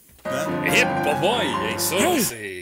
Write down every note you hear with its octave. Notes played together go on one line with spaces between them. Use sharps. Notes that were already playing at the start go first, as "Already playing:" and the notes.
G1 D#5
F2 D3 F3
G1 F5
G5
F2 D3 F3
G5
G1 G#5
G2 F3 A#5
G1 C6
G2 F3
D2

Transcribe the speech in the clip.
Hein? Eh, boy, hey, ça, c'est...